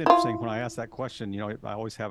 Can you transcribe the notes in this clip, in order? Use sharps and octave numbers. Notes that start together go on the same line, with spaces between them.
E4 F4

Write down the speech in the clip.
interesting when I ask that question, you know, I always have